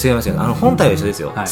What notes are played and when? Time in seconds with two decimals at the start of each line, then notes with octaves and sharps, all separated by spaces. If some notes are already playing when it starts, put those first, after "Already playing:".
Already playing: D2
0.27 D3 D#3 G3
0.64 F2 D3 F3
0.80 F3
0.84 D#3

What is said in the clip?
違いますよあの本体は一緒ですよ、はい。